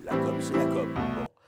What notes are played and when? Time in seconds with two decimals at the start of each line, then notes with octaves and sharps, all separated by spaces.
0.11 A2 E3 G3 C4 E4
0.54 A2 E3 G3 C4 E4
0.96 C2 B2 A3